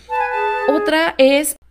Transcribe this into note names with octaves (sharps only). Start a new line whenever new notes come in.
B4 A5
G#5
G#4 A5
G#4